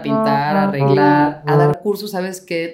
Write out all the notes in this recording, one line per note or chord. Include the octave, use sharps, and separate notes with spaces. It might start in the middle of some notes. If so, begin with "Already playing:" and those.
A3
G3
C#3
D4
D3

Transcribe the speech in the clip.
pintar, a arreglar, a dar cursos, ¿sabes qué?